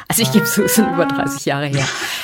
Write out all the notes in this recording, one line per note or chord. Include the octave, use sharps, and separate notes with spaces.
C3
A#4
B4
C4
C#4